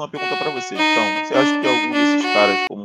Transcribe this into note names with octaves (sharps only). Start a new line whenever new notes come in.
F#4
D#4
D4
D#4
D4
F#4